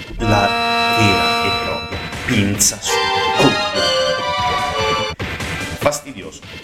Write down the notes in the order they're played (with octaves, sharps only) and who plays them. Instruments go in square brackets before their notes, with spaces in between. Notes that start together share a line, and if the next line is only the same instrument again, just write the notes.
[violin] A#3 E6
[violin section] G4 A#4 B4 A5 C6 G6
D#5 G#5 C6 D#6 F6
C5 D5 F5 F#6 G6
D5 F#5 B5 D6
A4 C5 C#5 D6 F#6